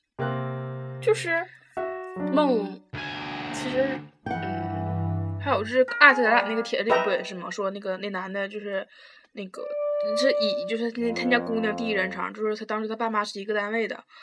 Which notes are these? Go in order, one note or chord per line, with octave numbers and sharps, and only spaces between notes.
C3 A#3 C4 F#6
F#4 E5
F#3 D4
D2 G#5
G2 E3 F#5 G5
A#4
G#4
G3
A#3
B4 D#5 E5 G5 A#5
D5
F2